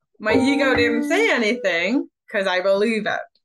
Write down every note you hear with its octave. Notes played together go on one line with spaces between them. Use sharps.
C4 A#4
D4
B6
B4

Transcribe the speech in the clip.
my ego didn't say anything because I believe it.